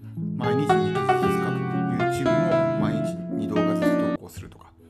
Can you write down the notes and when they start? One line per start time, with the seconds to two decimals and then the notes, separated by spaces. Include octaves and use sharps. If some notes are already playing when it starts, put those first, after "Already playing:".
Already playing: A2
0.17 E3
0.22 G#3
0.43 A2 G#4
0.69 E3 G#3 F#4
0.95 C3 G4
1.09 F#4
1.21 F3 G#3 C#4 F4 G4
1.48 C3
1.73 F3 G#3 C#4 F4
1.99 C3 F4
2.26 D#3 G#3 B3 D4 E4
2.51 C3 E4
2.77 D#3 G#3 B3 D4
3.04 F3
3.29 A#3 C#4 F4
3.56 F3 D#4
3.82 A#3 C#4 D4 F4